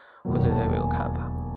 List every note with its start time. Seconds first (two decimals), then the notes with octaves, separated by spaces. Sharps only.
0.25 E1 D#2 D#3 F#3
0.50 A5
0.72 G#5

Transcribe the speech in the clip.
会对他有一个看法。